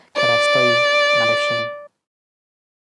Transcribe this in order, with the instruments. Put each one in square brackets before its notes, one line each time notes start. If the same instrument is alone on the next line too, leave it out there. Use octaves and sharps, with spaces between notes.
[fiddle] D5